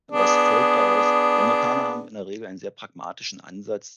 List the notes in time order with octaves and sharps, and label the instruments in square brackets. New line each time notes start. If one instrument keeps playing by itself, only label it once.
[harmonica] B3 D4 G#4